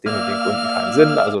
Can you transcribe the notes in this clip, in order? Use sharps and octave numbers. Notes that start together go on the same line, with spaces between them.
A#3 D5 E5 F5 F6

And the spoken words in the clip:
den und den Gründen keinen Sinn. Also